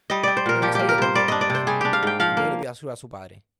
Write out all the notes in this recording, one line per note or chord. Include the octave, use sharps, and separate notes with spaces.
G3 D#5
C4 D5
C5
A#2 A#4
F3 G4
A#3 G4
A#4
G2 C5
G3 D5
D4 D#5
D5
C3 C5
G3 G#4
D4 G4
F5
G#2 G5
F3 F5
A#3